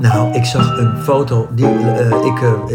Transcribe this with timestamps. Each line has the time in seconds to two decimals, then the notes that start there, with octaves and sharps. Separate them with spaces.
0.10 D#4 F#5
0.58 D#2 E6 F7
1.62 A3 E4 F4 G#4 C#5 G5
2.11 D#4 G4 A#5 C6 D6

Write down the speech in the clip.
Nou, ik zag een foto, die, ik,